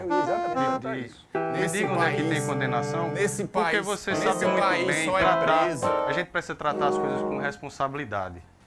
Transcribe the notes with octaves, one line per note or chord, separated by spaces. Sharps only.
D4
F4
C4
E3 G4
C2 F#2 D3 G4
D#3 A3 C5 D#5
C#4 E4 B4
E3 B4 C5 E5
C4 D#4 A4 A#4 D5
D#3 F#3 G#3 F#4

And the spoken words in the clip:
Eu ia exatamente de, perguntar de... isso. Nesse me diga onde é que tem condenação. Nesse país, porque você sabe muito bem é tratar. É a gente precisa tratar as coisas com responsabilidade.